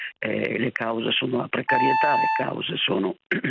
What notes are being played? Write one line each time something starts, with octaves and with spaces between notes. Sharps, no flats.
A5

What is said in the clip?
eh, le cause sono la precarietà, le cause sono